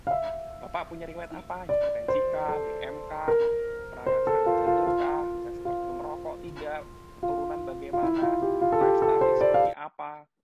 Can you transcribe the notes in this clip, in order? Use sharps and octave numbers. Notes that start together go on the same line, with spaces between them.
F5
E5
D5
C5
A4
A#4
C5
A4
F4
F4
F4
F4
F4
F4
E4
F4
G4
F4
A4
G4
A4
C5
D5
F5